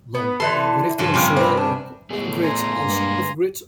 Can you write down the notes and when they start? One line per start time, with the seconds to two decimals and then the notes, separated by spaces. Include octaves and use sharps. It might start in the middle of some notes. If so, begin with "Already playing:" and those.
0.15 B3
0.40 D3 E3 A4 C6
0.98 G2 C#3 F3
1.14 C3 G3 C#4 F4 F5
1.37 C4 A#4 B4
1.57 D4
2.10 A2 A3 B3 G#4
2.44 G#5 A#5 C6
2.72 G2 A#3
2.89 G#3 B4 F5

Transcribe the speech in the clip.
landen. Uh, we richten ons zowel op on-grid als off-grid